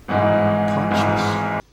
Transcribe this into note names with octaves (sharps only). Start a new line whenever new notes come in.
G#1 G#2 E3 G#3 F#5
G#1 G#2 E3 G#3